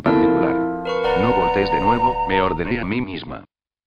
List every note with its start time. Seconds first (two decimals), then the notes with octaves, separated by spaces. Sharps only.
0.06 F2 F3 E4 A4 A#4
0.85 A#4 B4 C#6
1.04 D1 B4 D5 F#5 A#5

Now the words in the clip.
particular. No voltees de nuevo, me ordené a mí misma.